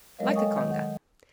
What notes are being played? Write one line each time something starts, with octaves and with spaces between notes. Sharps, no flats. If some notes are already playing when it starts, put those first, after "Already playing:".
F#3 G#3 A#4 C#5 D#5 F5
A4 D#5 G5 G#5 C#6 D#6
D#3
F#5